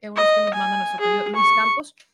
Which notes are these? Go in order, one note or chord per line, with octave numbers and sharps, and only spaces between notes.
D#5
G#5
G#4
C#6